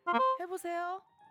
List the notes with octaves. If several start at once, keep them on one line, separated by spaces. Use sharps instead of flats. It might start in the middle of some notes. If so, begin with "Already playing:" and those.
F4
A#3
C5